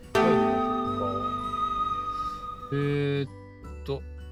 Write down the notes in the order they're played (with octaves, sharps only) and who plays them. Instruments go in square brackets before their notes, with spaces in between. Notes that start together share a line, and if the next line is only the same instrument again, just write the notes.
[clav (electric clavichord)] A3 [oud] B3 G4 [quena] D#6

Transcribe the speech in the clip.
調べてみましょうか。えー、っと、